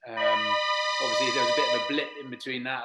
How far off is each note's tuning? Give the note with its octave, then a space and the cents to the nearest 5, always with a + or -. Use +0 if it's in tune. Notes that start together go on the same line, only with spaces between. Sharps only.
D#5 -45 B5 +0